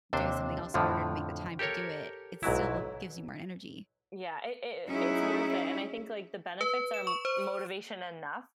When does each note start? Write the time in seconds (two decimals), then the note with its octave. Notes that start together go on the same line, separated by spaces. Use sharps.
0.13 D#2 C3 D4 C5
0.74 F2 A2 D3 F3
1.59 G4 A4 A#4 C#5
2.43 B1 G#2 F#3 E4
4.88 F#3 C#4 D#4 E4 G#4
6.61 B4
6.94 E7
7.07 C#6
7.25 C5